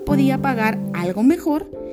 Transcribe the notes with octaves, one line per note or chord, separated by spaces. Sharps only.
D3 G3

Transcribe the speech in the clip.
podía pagar algo mejor,